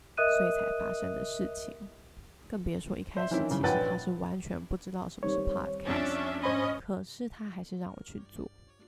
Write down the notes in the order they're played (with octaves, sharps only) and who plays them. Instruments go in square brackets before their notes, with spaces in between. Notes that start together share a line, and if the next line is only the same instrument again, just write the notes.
[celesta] A#4 D#5 E5 D#6 F#6 D#7
[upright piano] C5 E5
D#3 E3 C4 C#4 E4
G2 C#3
A#1 C#4 B4 F#5 G5 A6
[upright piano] D#3 G3 C4 [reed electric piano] C#5
[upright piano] F2 [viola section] C#4 D4 E5
[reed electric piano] G#2 C5 B5 [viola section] C#4 D#5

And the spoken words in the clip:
所以才发生的事情。更别说一开始，其实他是完全不知道什么是 podcast，可是他还是让我去做。